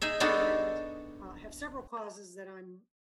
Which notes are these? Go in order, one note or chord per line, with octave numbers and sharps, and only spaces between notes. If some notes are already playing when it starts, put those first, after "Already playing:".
D#4 G#4 E5
B3 D4 D#4 F#4 G#4 A4